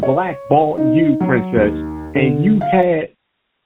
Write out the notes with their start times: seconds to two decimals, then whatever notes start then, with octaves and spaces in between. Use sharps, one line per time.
0.03 C#5
0.77 D#4
1.20 F#3
1.57 D#2
2.15 D3
2.61 F5